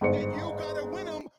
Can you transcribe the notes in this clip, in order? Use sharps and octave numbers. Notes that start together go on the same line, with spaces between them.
G1 G#2 C5 C#7